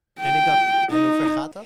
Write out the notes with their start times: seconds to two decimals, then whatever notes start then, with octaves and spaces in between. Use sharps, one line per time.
0.21 G5
0.91 D#4